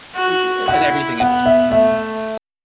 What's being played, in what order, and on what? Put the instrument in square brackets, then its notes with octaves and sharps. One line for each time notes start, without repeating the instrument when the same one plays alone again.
[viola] F#4
[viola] E4 [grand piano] F#5
[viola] B3 [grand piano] F#5
[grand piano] E5
[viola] A3 [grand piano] E5